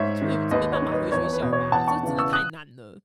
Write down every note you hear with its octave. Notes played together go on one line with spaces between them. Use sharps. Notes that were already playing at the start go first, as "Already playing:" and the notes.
Already playing: G#2 C#5 E5
D#3
D#2 B4 D#5
C#5
D#3
B4 D#5
E2 C#5
C#5
B4
B2
C#5
E2 F#5 A5
A5 C#6
C#3 E3
C#6 E6
D#6 F#6